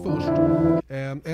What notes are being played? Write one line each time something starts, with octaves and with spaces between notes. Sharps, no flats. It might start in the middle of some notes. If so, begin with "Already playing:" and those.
Already playing: F2
D3 D4
E4
E2
E4
E3 E4